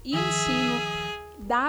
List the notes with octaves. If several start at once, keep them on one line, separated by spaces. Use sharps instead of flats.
D#3 F3 G#4 E5 D#6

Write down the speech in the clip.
e ensino da